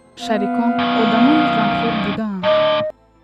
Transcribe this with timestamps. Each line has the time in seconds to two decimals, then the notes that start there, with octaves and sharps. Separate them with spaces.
0.22 B3 F5
0.79 F#2 D#3
2.44 A2 D3 D#5